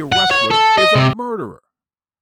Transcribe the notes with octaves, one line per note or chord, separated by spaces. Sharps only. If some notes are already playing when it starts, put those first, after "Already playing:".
F#5
C#5
A4
D#5
C3